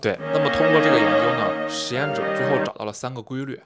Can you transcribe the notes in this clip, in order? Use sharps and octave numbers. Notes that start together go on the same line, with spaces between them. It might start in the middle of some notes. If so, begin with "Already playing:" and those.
D#3 A#3 C#4 D#5
D#3 G3 A#3 C#4 F5
D#5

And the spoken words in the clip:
对，那么通过这个研究呢，实验者最后找到了三个规律。